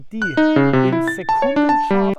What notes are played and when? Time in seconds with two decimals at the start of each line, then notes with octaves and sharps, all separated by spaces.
0.22 F#6
0.37 D#4
0.56 C#3
0.73 C3
0.92 E4
1.08 A6
1.29 A5
1.42 C#5
1.56 D4
1.69 A5
1.91 G3